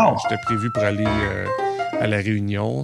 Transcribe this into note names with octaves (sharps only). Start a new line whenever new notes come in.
F5
E6
D#5
D2
A#6
C5
G4
F5
D#4